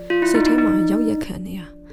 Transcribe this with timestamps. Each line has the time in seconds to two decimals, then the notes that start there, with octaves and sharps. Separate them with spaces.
0.10 F4
0.22 E4
0.35 D#4
0.46 D#4
0.58 D#4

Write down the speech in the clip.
စိတ်ထဲမှာရောက်ရက်ခံနေတာ